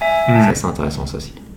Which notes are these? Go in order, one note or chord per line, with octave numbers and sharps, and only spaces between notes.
E5 G#5
A5